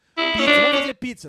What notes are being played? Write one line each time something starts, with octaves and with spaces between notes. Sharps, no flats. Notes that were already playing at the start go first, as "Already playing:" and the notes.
E4
C#4
D4
C#4